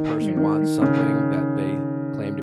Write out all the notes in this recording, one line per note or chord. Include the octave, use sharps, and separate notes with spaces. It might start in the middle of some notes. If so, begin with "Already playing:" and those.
Already playing: D#3
D#3
C#3